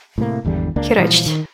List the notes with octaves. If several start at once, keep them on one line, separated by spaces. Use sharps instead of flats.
A2 C3 A#3
G#1 E2 D3 G3
C#2 A#3 D4
A#2 E3 F3 G3
D#3